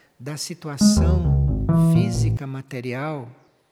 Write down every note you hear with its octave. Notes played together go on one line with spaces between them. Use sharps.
G#3
D#2
C#2
G#1
E3
A#2
A1